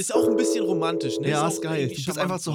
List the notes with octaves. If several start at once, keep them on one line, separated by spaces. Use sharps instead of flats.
E4 G#4 A4 B4 C#5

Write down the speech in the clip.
Ist auch ein bisschen romantisch, ne? ja, auch ist geil. Du bist einfach zu.